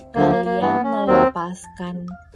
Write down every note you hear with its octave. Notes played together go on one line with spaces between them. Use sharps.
D2 D3 F3 A#3
A#3
A#3
G2 E3 B3
C#4
D#2 D#3 F#3 C4